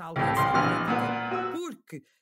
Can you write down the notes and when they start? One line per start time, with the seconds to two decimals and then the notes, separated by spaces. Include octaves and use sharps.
0.16 C2 A2
0.37 C2 C6
0.54 A#1 B2 E3 F6
0.87 A#2 B3
1.31 F#4 E6